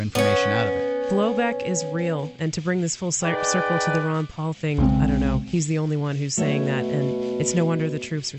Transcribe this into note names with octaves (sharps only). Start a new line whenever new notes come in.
B3 C#4
D#4 G#4 B4 D5 G5
B1 C#3 G#3 C4
B2 A3 C#5 F#5